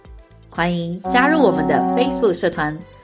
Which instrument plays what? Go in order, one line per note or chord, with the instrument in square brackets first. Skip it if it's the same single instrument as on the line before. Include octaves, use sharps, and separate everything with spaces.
[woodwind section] F#3 C4